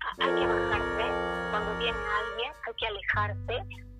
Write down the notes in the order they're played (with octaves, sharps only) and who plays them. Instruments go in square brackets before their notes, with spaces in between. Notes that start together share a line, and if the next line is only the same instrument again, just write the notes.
[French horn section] F2 [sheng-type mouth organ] A#4 C#5 D5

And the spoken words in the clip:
hay que bajarse cuando viene alguien, hay que alejarse.